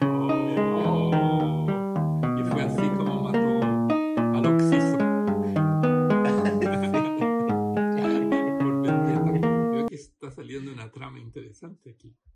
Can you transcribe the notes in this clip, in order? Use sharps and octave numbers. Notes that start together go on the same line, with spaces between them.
C#3
D#4
G#3
E2
D#3
D#2
G3
D#2
B2
C#2
G3
C#2
A#3
A#2
D#4
A#2
E3
C#4
G#3
G2
D#3
B3
G#3
G2
G3
D#4
A#3
G#2
G#3
E4
C#4
C#3
D#3
E2
A#3